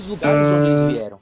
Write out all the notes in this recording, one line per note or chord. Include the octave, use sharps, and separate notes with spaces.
D3